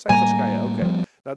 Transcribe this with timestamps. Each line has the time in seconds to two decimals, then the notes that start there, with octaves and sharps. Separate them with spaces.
0.09 A2 G3 A#3 G#5 A#5
0.82 F3 G3 B3